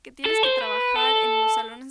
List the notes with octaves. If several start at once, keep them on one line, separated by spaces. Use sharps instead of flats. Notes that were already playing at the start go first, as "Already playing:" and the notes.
A4
C5
B4
A4